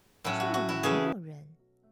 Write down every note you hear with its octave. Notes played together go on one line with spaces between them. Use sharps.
A2 F#3 C#4 E4
F#4
F#4
E4
C#3 E3 A3 G#4